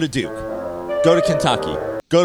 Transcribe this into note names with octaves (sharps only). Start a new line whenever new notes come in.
A2
F2
D5
D#5
C2
D#2
A2